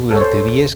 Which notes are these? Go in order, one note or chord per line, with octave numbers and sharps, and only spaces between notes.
A4
C#5
C5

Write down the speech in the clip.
durante 10,